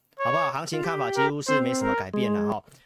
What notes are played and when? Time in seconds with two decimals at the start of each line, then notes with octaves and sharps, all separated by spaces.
0.20 C#5
0.73 F4
0.84 G4
1.17 A#4
1.48 C4 C5
1.81 A#4
2.14 G#3